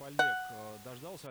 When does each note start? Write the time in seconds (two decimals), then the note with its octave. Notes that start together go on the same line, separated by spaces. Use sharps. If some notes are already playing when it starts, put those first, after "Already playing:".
0.19 F#5